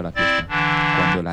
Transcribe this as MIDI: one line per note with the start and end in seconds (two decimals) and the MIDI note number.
0.16 0.39 60
0.16 0.39 64
0.16 0.39 74
0.16 0.39 93
0.49 1.13 50
0.49 1.13 52
0.49 1.13 62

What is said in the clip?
a la fiesta. Cuando la